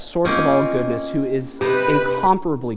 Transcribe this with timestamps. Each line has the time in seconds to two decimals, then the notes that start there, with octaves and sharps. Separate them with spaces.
0.25 A#3 C4 C#4 F4 D#5
1.61 C3 D#4 G4 B4 C5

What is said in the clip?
source of all goodness, who is incomparably